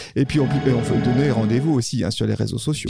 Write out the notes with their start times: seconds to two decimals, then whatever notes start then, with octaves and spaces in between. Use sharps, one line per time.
0.21 D#2 C#3 G#3 A3 F#5 G#6